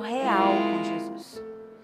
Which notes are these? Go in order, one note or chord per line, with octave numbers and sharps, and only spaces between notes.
G#3 E4 F4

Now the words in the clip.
real com Jesus.